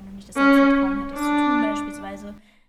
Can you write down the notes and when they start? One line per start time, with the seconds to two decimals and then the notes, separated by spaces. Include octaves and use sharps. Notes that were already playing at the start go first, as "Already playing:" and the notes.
0.36 C#4
1.14 D4